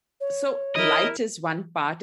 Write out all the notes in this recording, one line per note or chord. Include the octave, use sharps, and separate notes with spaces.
C#5
E4 A#4 D#5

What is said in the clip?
So, light is one part.